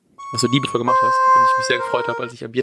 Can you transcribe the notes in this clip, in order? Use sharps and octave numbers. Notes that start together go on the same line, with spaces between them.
C#6
C5
A#4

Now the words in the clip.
was du liebevoll gemacht hast und ich mich sehr gefreut habe, als ich am Bier